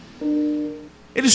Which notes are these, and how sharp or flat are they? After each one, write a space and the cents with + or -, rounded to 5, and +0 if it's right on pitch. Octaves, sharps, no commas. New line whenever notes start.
D4 +35 A#4 +0